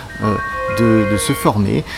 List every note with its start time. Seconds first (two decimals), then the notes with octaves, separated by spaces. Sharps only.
0.08 G6 A#6
0.23 C#6
0.38 G6 A#6
0.52 C5 C#6
0.68 F6 C7 D#7
0.82 C#6
0.98 F6 C7 D#7
1.12 A#4 G#6
1.28 C#7 G7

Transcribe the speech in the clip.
euh, de, se former.